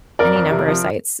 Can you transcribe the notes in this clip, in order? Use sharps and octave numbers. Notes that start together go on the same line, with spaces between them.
F2 A#4 D5
F2
C3
F3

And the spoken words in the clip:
any number of sites.